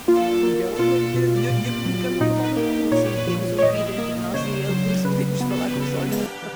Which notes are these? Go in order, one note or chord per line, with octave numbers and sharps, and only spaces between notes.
A#3 F4
A#3
B2 F4
B2
A#2
F#3
A#2 D#4
A#3
A#2 C#5
F3
C#5
A#2 D#5
A#3
C#3 C#5
F#3
C#3 B4
B3
C#3
G#3